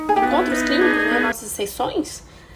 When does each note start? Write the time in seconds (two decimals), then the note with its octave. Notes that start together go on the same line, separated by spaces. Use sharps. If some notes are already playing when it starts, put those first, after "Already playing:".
Already playing: D#4
0.09 G#4
0.16 G4
0.22 B3 F#4
0.31 F4
0.38 E4
0.52 D#4
0.81 D4 G#4
1.11 B3